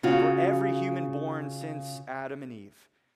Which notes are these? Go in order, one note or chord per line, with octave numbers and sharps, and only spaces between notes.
C#3 F4 F#4